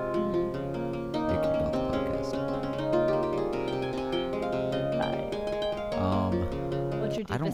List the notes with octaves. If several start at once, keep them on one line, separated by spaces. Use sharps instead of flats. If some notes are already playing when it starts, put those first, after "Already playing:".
Already playing: C3 G#3 F4
F3
F3
C#3
A#3
A#3
A#3 D#4
D#3 C#4
C#4
A#3
C3 C4
G#3 C#4
G#3
C#3 C#4
C4
G#3
C#4
C#3
D#4
A#3 F4
A#3 G4
G4
G3 G#4
C3 A#4
C3 G5
G#5
C3 G#5
F3 G5
G#3
F5
C3
C#3 D#5
A#3
G5
G3
G#3 G#5
G#5
G#3
G5
G#3
F5
A#3 C#5
A#3
F3
C#3
C#3
G#3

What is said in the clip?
Mm-hmm. You're kicked off the podcast. Bye. Um, What's your deepest don't.